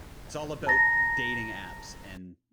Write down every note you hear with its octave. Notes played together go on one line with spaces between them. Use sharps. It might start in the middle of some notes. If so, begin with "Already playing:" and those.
A5 A#5 A6 A#6